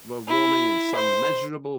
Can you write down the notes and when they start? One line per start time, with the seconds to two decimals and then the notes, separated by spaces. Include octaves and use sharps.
0.27 E4
0.95 C5